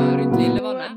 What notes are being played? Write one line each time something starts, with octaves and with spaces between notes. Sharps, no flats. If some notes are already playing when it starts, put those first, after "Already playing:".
Already playing: C#3 F#3 B3
A#2 F#3 B3 E4